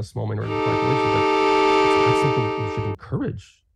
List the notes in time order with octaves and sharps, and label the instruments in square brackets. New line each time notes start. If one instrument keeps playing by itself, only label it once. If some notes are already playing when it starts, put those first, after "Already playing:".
[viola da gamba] D#4 G4 A4